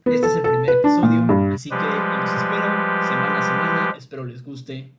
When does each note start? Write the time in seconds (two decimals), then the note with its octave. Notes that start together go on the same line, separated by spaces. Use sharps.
0.06 B3
0.23 A4
0.44 A4
0.68 B4
0.84 D4
1.03 A#2
1.29 G2
1.71 F3 G3 G#3 G4 B4